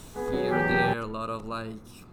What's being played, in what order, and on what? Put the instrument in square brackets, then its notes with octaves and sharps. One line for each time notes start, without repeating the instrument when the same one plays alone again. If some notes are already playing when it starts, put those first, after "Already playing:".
[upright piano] B3 [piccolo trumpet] G#4
[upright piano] F#3
[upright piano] E2 [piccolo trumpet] G4
[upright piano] B2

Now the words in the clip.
here, there, a lot of like,